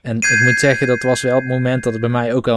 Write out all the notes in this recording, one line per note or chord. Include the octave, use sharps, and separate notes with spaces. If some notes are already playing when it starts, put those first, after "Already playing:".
G6 G#6 C7 D#7